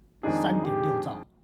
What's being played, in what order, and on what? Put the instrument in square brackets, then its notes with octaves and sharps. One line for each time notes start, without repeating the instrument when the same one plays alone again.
[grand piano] F2 D#3 G#3 D4 G#4 [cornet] D#4
[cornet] G4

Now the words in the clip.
三点六兆，